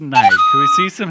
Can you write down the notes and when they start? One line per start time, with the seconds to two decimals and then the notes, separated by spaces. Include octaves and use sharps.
0.15 A5
0.23 G5
0.30 F#6
0.38 D#6